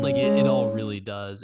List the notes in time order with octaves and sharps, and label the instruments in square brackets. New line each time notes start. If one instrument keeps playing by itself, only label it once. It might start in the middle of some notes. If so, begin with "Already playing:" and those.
Already playing: [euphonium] C#4
[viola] G#3